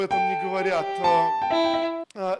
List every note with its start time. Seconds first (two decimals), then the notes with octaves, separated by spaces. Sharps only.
0.11 A4 G5
0.57 G4
1.04 A5
1.42 G5
1.51 E4 E5
1.64 G5
1.74 E5